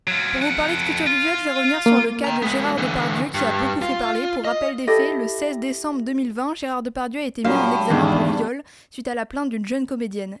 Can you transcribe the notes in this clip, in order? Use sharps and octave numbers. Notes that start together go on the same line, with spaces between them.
F#3 F4
F2 F#5
F4
A#3
G5 A#5
G#3 B3
D3 E3
G2
F4
D#5
E4 G4 A4 D#5
G2 A#2 F#3 F5
E2 G#2 D3 D#3 D4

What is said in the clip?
Pour vous parler de culture du viol, je vais revenir sur le cas de Gérard Depardieu qui a beaucoup fait parler. Pour rappel des faits, le 16 décembre 2020, Gérard Depardieu a été mis en examen pour viol suite à la plainte d'une jeune comédienne.